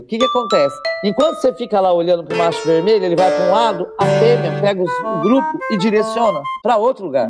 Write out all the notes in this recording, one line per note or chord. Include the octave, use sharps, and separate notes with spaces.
D6
E6
E5
D#6
C3 A3 A4
A#4
A#2 D4 D#5
A2 D3 G3 F#4
B4
A3
D6
D#4
C5
A4
A3
C6
C6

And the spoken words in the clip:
O que, que acontece? Enquanto você fica lá olhando para o macho vermelho, ele vai para um lado, a fêmea pega os- o grupo e direciona para outro lugar.